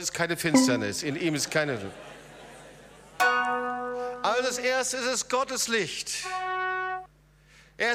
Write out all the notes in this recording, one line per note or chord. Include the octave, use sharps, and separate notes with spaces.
C4 B5
B3 A#5 C#6 F#6
F#4